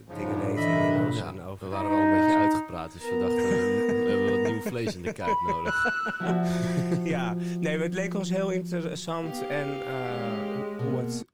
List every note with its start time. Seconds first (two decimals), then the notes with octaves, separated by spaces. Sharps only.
0.08 G#2 C#3 F3
0.25 A2 C#4 D4
0.57 E3 D#5 E5 B5
0.70 C3 G4 A#4
0.91 A#2 C#3 B4 F#6
1.71 D#4
3.01 B3 A#4 A#5
5.22 B5
5.66 E6 F#6
6.20 F3 E4 F#4
9.23 B3 G4 F5
10.12 G#3 C#4
10.79 B2 A#3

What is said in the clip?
dingen weten inmiddels. Ja, en over we waren wel een beetje uitgepraat, dus we dachten, we hebben wat nieuw vlees in de kuip nodig. ja, nee, het leek ons heel interessant en uh, ho hoe het